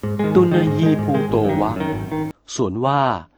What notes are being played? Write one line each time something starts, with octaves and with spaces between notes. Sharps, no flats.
G#2
D#3 G#3
G#2
D#3 G#3
G#2
D#3 G#3
G#2
D#3 G#3
G#1
F#2 D#3
G#1
F#2 D#3
G#1
D#3